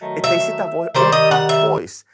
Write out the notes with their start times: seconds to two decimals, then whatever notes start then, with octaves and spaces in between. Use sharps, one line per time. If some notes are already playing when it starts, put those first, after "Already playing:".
Already playing: D#3 F#3 A3
0.24 E5
0.95 D#3 G3 C5
1.12 D#5
1.31 F#5
1.49 E5